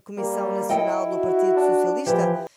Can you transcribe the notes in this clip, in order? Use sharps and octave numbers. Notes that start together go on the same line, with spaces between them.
G3 A#3
E4 A4 D#5 G5
F#4
D4
E3 F3 G4